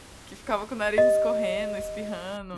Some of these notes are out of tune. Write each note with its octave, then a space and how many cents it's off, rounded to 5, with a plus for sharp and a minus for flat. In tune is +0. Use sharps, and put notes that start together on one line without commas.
G4 +10 D#5 +0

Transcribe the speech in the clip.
Que ficava com o nariz escorrendo, espirrando.